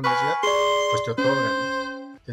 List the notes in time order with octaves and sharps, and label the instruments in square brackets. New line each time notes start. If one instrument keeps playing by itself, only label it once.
[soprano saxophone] B4 [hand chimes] G#5 C#6 F6
[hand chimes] G#4 D5 [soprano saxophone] C6
[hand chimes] C#4 [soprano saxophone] C5